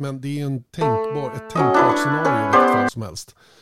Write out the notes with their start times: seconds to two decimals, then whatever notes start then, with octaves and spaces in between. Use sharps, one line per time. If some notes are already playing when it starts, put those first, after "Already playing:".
0.81 A3
1.55 F#3 C#4 D#5
1.74 D4 E4 B4
1.89 D4 C#6
2.25 C#4 B4 C#5
2.53 B3 G4 C5 D5